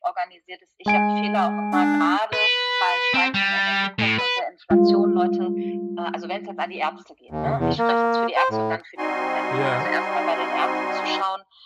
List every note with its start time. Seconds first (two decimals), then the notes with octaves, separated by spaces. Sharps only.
0.86 G#3 G#5 D7
1.73 D4
2.33 B4
3.14 C4
3.34 G3
3.99 A2
4.19 B4
4.70 G3 G#3 F4
7.31 D#2
7.59 E2
7.79 A#3
8.37 C5
8.50 A2
8.98 G3 C4 D#4 F#4 G#5 C6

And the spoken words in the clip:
organisiert ist. Ich empfehle auch immer gerade bei steigenden Energiekosten und der Inflation, Leute, äh, also wenn es jetzt an die Ärzte geht, ne? Mhm. ich spreche jetzt für die Ärzte und dann für die Patienten, ja. also erstmal bei den Ärzten zu schauen,